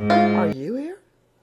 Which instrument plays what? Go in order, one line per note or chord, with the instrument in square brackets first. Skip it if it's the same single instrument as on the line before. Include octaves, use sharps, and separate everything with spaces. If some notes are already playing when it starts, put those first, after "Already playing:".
Already playing: [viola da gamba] G#2
[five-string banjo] F4